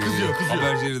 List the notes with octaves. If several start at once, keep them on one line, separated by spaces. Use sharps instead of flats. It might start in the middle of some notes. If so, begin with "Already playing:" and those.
Already playing: A#4 C5 A5
A4 B4
G#4 A#4